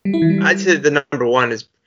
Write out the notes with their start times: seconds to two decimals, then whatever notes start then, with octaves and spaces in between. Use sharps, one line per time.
0.05 G3
0.14 E4
0.22 E3
0.30 G3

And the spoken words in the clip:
I'd say the number one is